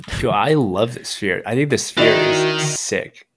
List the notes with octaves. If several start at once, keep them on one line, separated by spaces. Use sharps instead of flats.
D#3 E4 F#4 D5 D#5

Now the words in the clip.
Dude, I love the sphere. I think the sphere is sick.